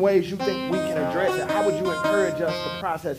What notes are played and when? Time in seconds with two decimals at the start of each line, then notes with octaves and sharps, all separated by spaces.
0.39 C4
0.72 D#4
0.96 F2
1.28 F#4
1.49 D#4
1.85 F4
2.04 D#4
2.48 F3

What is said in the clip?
ways you think we can address it? How would you encourage us to process